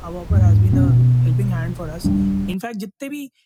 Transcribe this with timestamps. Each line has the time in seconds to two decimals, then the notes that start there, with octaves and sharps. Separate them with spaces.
0.30 E2 G#2
0.72 F1 B2 C#4
0.89 B2
2.04 D1 G3 D4